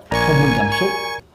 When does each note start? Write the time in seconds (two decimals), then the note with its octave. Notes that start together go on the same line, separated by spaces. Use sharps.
0.11 A#1 A#4 D5 G#5 A#5 C#6
0.72 C#6